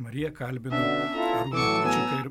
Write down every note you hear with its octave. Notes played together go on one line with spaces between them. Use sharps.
B2 D3 B3 C#4 D4 E5
E4 F4 A4 A#5
A2 E3 F#3 A4 C#6 D6 E6
B3 G#5 A#5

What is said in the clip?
Marija kalbinu Arūną Kučiką ir